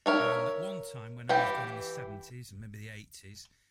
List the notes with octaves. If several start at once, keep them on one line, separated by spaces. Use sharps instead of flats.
A#4 C#5 E5
E3 G4 G5